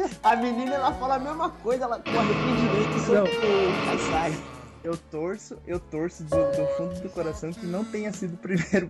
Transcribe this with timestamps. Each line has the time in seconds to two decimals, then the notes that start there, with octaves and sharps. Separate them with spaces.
0.24 F#5 G5 A5 C6
0.42 C6
0.66 F#4 F#5
2.07 D#3 G#3 A3 B3 C#4 E4
3.26 A#4
3.43 A#4 C#5 D#5 F5
3.68 E3 G#3 A3 C#4 D4
3.99 C#4 D4 F4 A#4
6.32 C#5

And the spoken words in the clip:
A menina ela fala a mesma coisa, ela com arrependimento sobre não. o Caissara. Eu torço, eu torço do, do, fundo do coração que não tenha sido o primeiro